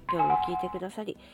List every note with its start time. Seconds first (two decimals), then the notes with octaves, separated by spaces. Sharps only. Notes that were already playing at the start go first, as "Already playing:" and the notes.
0.09 C6
0.19 G#5
0.30 F#5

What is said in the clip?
今日も聞いてくださり